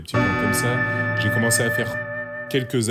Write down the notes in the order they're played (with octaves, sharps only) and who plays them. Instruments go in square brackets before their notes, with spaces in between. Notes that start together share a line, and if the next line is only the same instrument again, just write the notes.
[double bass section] A1 F3 [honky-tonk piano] B2 D4 [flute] D5 [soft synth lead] A6